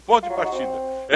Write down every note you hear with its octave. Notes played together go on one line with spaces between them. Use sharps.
F4
F#3
D#4
F#4
C4